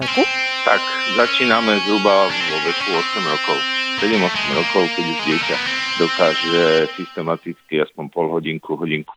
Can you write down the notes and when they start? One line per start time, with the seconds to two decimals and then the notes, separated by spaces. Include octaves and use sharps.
0.02 C#4
0.08 C4
1.19 C#4
2.31 D4
2.40 C4
2.50 C#4
2.68 C4
2.80 C#4
2.94 C4
3.98 A#3
4.13 A#3
4.17 A3
4.35 G#3
4.54 A#3
5.19 G#3
5.31 A3
5.42 A#3
5.53 B3
5.66 C4